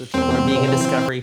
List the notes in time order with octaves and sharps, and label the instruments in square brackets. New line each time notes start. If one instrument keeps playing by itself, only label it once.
[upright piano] E1 [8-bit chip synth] C4
[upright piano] E2
C3
C3
E3
E3